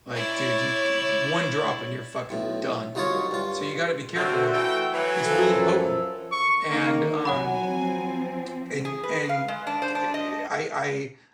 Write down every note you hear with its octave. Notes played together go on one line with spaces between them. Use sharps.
E4 C#5 D5
B1 A2
C2 F#3 D#4 F4 A#4 C#5
G2 F4
D3 C4 F4 F#4 E5
E3 A3 G5
E3 F#3
F#2 F3 A4
C#6
D#3 A#3
F#3 C#5 F#5 G#5 B5
F3 C4
G#4
B4
F5
G#3
D4
C5
D4
D#5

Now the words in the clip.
Like, dude, you, you one drop and you're fucking done. So you got to be careful with it. It's really potent, and um, and and I I